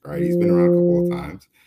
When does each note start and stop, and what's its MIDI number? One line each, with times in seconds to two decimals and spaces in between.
0.15 1.26 53